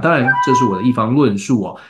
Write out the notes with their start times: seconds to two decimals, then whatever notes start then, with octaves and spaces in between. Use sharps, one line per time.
0.21 G5
0.26 G6
0.32 B5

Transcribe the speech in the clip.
当然，这是我的一方论述哦。